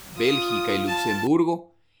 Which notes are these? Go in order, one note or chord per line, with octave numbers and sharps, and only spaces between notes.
F4 D#6
A5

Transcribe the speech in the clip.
Bélgica y Luxemburgo,